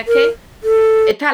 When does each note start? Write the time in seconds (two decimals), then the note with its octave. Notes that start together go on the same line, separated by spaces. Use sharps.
0.08 A#4
0.64 A4